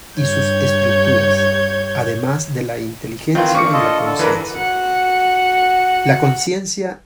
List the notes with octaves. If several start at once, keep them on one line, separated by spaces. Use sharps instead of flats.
G2 C#5 G6 G#6
D#3 E3 C4 F4
A#3 D4 C#6 D6 C#7
F4 A4 D#5
D3 A4
E3 A#3 A#4 B4
F#4 F#5